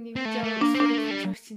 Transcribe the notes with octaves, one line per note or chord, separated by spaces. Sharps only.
C4
A3
A3
A#3 D4
C4
D4
A#3
A3
G3